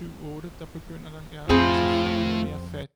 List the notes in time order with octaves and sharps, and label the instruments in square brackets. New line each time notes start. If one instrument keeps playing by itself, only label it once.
[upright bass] F2 [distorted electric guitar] A3 B5 [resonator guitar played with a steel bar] C4 G#4 [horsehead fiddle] F4